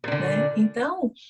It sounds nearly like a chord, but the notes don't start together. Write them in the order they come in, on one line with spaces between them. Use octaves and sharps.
A#2 D4 D3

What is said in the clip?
né? Então,